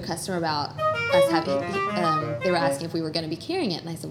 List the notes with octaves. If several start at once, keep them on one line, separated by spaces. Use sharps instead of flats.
D#5
A#4
C#5
E4
C#3
F3
G4
G#3
D#5
A#2
C5
C#3